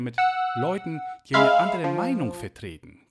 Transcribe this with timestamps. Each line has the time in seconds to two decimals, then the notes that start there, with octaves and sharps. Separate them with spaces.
0.18 F#5 E6 C#7
1.33 G#3 E5 F5 B5 C7 C#7
1.84 F3